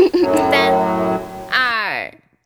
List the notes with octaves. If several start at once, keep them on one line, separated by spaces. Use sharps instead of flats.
F#2 A2 F#3